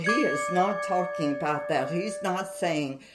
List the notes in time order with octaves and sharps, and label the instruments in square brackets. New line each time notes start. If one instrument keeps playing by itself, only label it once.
[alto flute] D5 [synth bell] D6 G#6 C#7